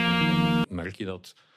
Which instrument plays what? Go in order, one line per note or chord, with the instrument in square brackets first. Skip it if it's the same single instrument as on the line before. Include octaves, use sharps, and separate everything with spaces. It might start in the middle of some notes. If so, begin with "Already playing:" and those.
Already playing: [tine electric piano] F3 [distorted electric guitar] A#3
[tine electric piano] D#3